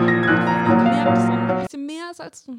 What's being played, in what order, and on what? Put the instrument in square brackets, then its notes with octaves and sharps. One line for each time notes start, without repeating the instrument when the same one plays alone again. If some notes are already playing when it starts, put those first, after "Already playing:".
Already playing: [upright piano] A#1 A#2 F3 G#6
A#6
G#6
A#1 A#2 F3 F#6
A#5
A#1 A#2 F#3 A#5
F5
A#1 A#2 F#3 F5
F#3